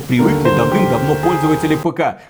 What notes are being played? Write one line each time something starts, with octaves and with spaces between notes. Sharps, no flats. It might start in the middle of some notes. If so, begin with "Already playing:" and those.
D#2 D3 A#4
C5
G4
G#4